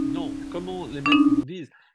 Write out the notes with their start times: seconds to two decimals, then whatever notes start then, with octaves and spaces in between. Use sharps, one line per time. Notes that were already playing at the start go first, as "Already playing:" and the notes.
Already playing: C#4 D#4
1.06 D4
1.12 C#4 D#4